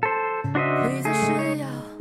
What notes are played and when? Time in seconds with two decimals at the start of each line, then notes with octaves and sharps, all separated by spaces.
0.03 A4 C5
0.55 D4 F#4 C5 D#5 E5
1.05 A3 G#4
1.39 C#5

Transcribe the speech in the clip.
规则是要